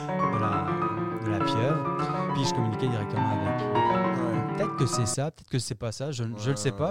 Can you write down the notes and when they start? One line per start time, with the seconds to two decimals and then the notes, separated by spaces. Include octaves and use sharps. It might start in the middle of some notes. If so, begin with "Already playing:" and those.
Already playing: D3
0.09 F#3
0.19 C#6
0.23 C#3 C6
0.33 D6
0.37 E3
0.43 D#6
0.52 D3 E6
0.67 F3 D6
0.82 A2 D#6
0.97 F3
1.12 A2
1.26 E3
1.40 C#3 E6
1.55 E3 E6
1.69 C#3 D#6
1.84 F3 D6
1.99 D3 E6
2.09 D#6
2.14 F#3 C#6
2.29 C#3 B5
2.43 F3 A5
2.58 D3
2.73 G3
2.87 D3
3.01 G3
3.16 C3 A5
3.31 D#3
3.46 B2
3.61 G#3
3.75 A#2 A#5
3.85 B5
3.90 F#3 E6
4.04 A2 C6
4.19 E3
4.34 D3
4.48 G3
4.63 A2 D6
4.78 F3 D#6
4.93 B2 D#6